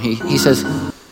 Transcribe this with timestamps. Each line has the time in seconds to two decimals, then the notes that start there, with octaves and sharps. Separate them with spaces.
0.20 F#2 F3 G#3 F#6
0.37 F6
0.42 F#6
0.65 F#1 F2 D#3 F#6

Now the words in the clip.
He, he says,